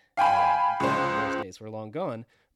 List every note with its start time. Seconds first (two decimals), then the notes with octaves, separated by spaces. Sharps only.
0.17 F5 G5 G#5 B5
0.80 C#2 C5